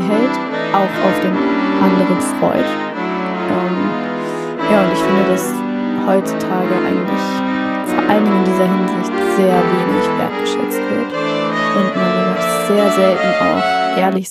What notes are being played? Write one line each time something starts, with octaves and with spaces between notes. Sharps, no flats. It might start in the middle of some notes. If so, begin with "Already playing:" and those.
Already playing: E3 G3 C4
D4 E4
E3 A3 D4 D#4
D#4 F4
G3 A#3 C#4 D4 E4
D#3 G#3 C4
D#4 F4
F#3 A3 C#4 D4 E4
D#4 F4
E3 G#3 B3
E3 A3 C#4 D4 E4
E4 F#4
G3 B3 D4
D#4
E3 A3 C#4 D#4
D#4 F4
G3 C4 D#4
D#4
D3 F#3 B3 D4 D#4 F4
E4 F#4
G3 A#3 D4
F4 G4
E3 G#3 B3 G4 A4
A4 B4
G3 B3 D4 G#4 A#4
A#4 C5
E3 A3 D4 C5 D5
C#5 D#5
D3 F3 A#3 D5 E5
D5 E5
F#3 A3 D4 D5 E5
D#5 F5
F#3 A3 C#4 E5 F#5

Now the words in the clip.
hält, auch auf den anderen freut. Ähm, ja, und ich finde, dass heutzutage eigentlich vor allen Dingen in dieser Hinsicht sehr wenig wertgeschätzt wird und man nur noch sehr selten auch ehrlich